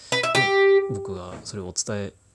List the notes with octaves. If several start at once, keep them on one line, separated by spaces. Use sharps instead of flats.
B4
E5
G4